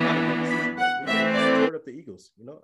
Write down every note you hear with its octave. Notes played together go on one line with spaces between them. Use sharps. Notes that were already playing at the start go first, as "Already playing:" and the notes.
Already playing: E3 B3 D4
B5
F#5
E3 A3 C4 E5
D5